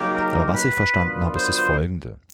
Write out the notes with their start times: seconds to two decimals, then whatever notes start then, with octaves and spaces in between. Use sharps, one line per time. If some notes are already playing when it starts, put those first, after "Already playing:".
Already playing: C#3 F#3 A#3 D#4 G4
0.15 A#4
0.55 B4
0.96 F#3 B3 D4 F4 A#4
1.36 C5
1.54 C5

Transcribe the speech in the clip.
Aber was ich verstanden habe, ist das folgende.